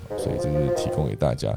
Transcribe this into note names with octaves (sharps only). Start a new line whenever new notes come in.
G#2
G2
G#2
F3
F3
F3
D#3
F3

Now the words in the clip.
所以这是提供给大家。